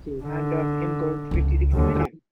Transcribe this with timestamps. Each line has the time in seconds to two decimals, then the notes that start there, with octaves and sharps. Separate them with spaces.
0.23 D3
1.31 C#2 D4
1.72 D#2 D3